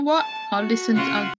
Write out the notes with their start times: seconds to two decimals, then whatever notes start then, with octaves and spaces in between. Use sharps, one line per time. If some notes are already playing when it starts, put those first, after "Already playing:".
0.18 A5
0.59 F#4
0.94 C#3 F4 F#4 F#5